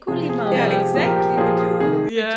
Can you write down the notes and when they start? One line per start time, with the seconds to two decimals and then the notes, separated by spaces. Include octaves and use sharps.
0.08 C3 F3 G#4
0.29 G#4
0.46 G4
0.51 C3 F3 G#4
0.72 G4
0.94 A#2 F3 G#4
1.05 G4 A#4
1.16 G4
1.37 A#2 F3 G#4 C5
1.59 G#4
1.80 C3 D#3 G#4